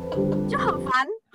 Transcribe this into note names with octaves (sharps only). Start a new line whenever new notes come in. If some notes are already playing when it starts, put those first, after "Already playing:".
Already playing: F2 B4
D3 G3
F2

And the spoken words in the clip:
就很烦。